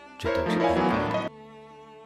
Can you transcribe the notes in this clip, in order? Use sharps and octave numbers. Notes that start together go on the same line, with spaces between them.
E4 A#4 C5 C#5
F3 A3 D#4
E4 A#4 C#5 D5 F5 G#5
E3 F#3 B3
A2 D4
D#5 B5